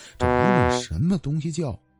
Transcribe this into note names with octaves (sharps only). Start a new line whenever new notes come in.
B2